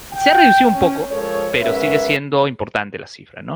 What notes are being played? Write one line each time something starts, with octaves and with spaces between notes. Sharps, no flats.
G5
C#4
F3 G#3 A4 A#4 C#5
B1 G#2 C#4 A#4 B4 E5